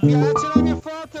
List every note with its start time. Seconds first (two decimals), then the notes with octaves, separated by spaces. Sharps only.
0.03 D3
0.21 A4
0.36 D6
0.55 E2